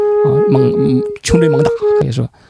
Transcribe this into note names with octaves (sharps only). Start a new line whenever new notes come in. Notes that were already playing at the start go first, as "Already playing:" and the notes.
Already playing: G#4
A#4
G#4